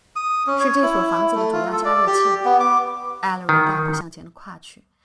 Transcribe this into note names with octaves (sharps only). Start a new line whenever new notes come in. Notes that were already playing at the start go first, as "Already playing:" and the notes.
D#6
C#4
C#5
E4
A3
F4
A4
D5
G4
B3
D6
D#3